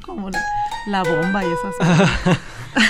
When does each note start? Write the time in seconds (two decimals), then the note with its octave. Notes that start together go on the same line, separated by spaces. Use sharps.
0.34 G#5
0.71 A#5
1.04 B3
1.22 G5
1.42 B4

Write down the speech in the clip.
Como la bomba y esas cosas.